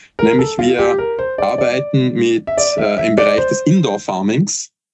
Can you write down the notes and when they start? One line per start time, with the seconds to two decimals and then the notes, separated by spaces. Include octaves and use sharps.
0.19 A#4
0.39 A4
0.59 F4
0.79 G4
0.98 A#4
1.19 C5
1.38 D5
1.58 D5
2.47 E5
2.57 D5
2.78 E5
2.98 E5
3.18 D5
3.38 C5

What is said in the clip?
Nämlich wir arbeiten mit äh, im Bereich des Indoor Farmings